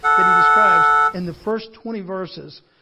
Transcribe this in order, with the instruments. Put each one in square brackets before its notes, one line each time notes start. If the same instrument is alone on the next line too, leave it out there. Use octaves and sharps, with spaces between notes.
[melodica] A4 F#5